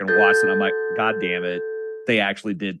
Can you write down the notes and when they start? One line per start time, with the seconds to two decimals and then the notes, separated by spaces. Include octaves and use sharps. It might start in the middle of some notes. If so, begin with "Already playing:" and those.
0.08 F#4 A4 G6 A6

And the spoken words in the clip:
and watched, and I'm like, God damn it, they actually did